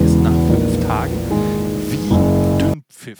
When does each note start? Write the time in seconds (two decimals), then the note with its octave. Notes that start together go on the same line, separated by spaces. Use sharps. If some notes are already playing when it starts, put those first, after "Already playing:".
Already playing: E1 E2 C#3 G#3 B3
0.49 A#1 A#2 A#3 D#4
1.30 G#2 D#3 G#3
2.10 F#1 F#2 C#3